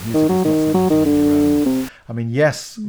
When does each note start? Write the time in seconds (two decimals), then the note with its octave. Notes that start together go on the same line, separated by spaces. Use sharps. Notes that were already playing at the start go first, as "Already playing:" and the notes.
0.14 D#3
0.29 F#3
0.45 D#3
0.75 F#3
0.90 D#3
1.06 D3
1.66 C3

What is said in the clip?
Music is not something you do on your own. I mean, yes, mm.